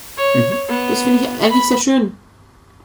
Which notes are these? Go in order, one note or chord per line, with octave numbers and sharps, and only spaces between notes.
C#5
B3
B5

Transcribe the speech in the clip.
Mhm. Das finde ich eigentlich sehr schön.